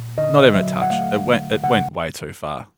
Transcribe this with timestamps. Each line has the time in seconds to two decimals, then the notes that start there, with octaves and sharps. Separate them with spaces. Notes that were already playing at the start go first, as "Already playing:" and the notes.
Already playing: A#2
0.18 D3 D#5
0.54 F#3 E5
0.82 F#5
0.90 A3 F5
1.28 D3
1.63 C#3 F#5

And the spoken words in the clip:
not even a touch. It went. It went way too far.